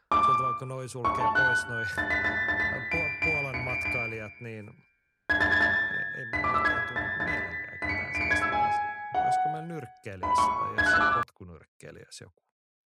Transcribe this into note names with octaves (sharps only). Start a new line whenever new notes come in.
D6
C#6
A5
F#6
A6
B6
A6
A6
B6
D7
D7
C#7
D7
D7
G#6
A6
G#6
A6
B6
D6
E6
G#6
A6
A6
B6
B6
C#7
D7
C#7
G#6
E6
G#5
F#5
B5
C#6
G#6
F#6
E6
D6